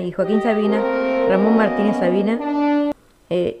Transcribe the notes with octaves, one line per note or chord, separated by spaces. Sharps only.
G4 D#5
A3 A#3 C4 A#4
F#2 B2 A#3 B3 C#4 D#5
D4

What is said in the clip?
y Joaquín Sabina, Ramón Martínez Sabina, eh,